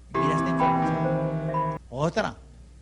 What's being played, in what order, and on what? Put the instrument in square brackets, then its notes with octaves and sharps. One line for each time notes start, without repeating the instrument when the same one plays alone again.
[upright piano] C3 E3 [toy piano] G4
[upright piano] C3 E3
[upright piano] C3 E3 [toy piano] B4 E5 G5 B5
[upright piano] D#3
[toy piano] C5
E5
B5